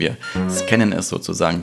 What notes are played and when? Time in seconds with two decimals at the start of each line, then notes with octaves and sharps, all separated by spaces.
0.23 F6
0.35 F#2
0.56 C#5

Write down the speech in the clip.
Wir scannen es sozusagen.